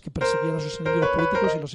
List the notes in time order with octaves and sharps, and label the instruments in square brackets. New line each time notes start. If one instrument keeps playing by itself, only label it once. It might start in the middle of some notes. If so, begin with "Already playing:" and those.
[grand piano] A#4 C5
A#4 C5
B4 C#5
B4 C#5
A#4 C5
D#5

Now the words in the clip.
que perseguían a sus enemigos políticos y los